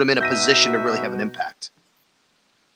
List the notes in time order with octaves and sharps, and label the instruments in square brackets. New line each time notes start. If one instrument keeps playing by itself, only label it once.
[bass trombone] B2 [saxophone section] D#4 F#4 [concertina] E5 [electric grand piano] G6 A#6 D#7